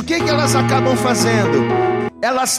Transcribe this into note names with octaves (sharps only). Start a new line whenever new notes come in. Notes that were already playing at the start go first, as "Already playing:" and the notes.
A#2 G#4
A#2
G#3
G#3
A#2 G#4
A#2 A#4
G#3 F#4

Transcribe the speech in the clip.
o que, que elas acabam fazendo? Elas